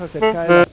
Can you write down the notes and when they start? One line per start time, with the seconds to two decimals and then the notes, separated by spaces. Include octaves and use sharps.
0.21 A3
0.48 F3